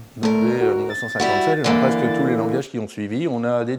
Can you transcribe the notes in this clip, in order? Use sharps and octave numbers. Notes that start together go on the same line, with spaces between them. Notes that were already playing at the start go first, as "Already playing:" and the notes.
D2 A3 A#4
F#4
A6
G3 E4 F#4
D3 E3 A#3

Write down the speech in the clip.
donc dès 1957, et dans presque tous les langages qui ont suivi, on a des